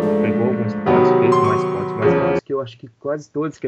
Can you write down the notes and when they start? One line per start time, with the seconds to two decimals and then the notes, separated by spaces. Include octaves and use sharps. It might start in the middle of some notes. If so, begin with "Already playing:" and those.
Already playing: G#2 F3 A3 D4
0.86 C3 D#3 F#3 B3
1.32 C6
1.44 C#6
2.02 E2 C#3 F3